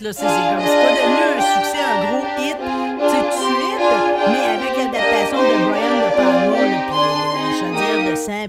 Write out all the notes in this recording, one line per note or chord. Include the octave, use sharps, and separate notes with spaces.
D4 F4 G#4 F5
D4 F4 G#4 D#5
D4 F4 G#4
D4 G4 G5
D4 G4 A#5
D4 G4
C4 F4 G#4
D4 F4 G#4
C4 G4 C6
D4 F4 G#4 G#5
D4 F4 G#4 G5
C4 G4
A#3 D4 G4 D#5
C4 D#4 G4 C5
A#3 D4 G4 D5
C4 F4 G#4
C4 D#4 G4
D4 G#4 C6
C4 D#4 G#4
A#3 D#4 G4 D#6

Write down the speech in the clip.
Là, c'est, comme, c'est pas devenu un succès, un gros hit tout de suite, mais avec l'adaptation de Brian De Palma, là, puis les, les- les chaudières de sang,